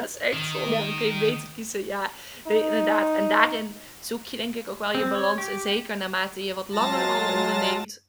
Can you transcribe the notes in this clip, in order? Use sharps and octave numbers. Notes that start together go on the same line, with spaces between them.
D#3
D#4
C4
C#5
G4
F#3 G#3 F4 A5 A6 A#6